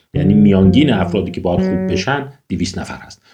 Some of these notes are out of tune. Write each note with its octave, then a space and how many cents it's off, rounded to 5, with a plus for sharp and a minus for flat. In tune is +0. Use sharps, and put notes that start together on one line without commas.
D3 -15
F3 +5
F#3 +25